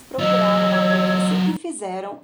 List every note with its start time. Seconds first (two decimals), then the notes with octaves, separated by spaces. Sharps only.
0.19 F#3 F4 C#5 D#5 E6